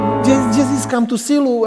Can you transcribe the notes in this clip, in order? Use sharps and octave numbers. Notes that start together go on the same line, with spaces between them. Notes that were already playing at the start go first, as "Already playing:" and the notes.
Already playing: A1 A2 G#3 C#4 G#4 A4
G#3
A2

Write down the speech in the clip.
kde, kde získam tú silu.